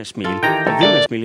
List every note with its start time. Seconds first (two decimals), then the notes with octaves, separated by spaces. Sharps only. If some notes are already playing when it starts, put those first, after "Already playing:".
0.24 F4 A4
0.43 D#3 E3 G4 G5 A#5
0.66 A3 A4
0.83 D3 A#3 D5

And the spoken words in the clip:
at smile. Og ved med at smile.